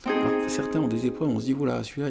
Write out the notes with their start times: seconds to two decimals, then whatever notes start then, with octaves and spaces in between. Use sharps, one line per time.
0.06 C4 D#4 G#4